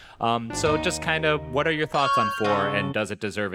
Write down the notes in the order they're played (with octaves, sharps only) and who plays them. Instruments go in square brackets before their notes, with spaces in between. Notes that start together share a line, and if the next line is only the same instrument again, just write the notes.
[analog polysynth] G#1 D4
[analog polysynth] D#2 [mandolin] D#4
[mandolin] C#5 [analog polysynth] F6 G6
[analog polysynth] C#3 [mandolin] F4 F#4 A4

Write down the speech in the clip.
Um, so, just kind of what are your thoughts on 4 and does it deserve